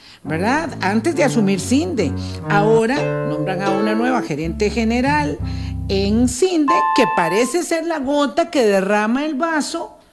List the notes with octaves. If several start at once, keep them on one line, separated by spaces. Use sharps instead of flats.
F#2
A1
D3
F#2
F#2
D#3
D3 C5
E4 A4 C#5
C#2 A3
F1 D#3 E3
C#2 G2 E3 C4
A5 C6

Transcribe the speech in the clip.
¿verdad? Antes de asumir CINDE. Ahora nombran a una nueva gerente general en CINDE que parece ser la gota que derrama el vaso